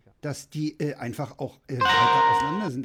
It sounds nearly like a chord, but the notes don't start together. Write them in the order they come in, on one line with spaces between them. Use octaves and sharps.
C5 F#5 A#5 A#4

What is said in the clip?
dass die äh, einfach auch äh, weiter auseinander sind.